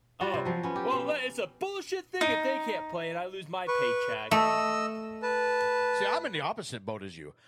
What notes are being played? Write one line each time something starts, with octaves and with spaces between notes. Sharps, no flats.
G3 F4 F#4
C3
F3 F#3
B3 C#4
G4
B2
D#4
B4 C#6
A3 D#5 E6
B4 A5